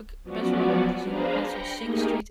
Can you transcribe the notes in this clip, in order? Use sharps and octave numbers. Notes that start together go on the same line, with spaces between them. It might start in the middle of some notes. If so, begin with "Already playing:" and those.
F3 F#3 B3 C#4 F#4 D5
D4 G#4 B4 C5 F5 A#5
G5 B5 G6 A#6 C#7
A3 A#3 D#4 G4 G#4 A#4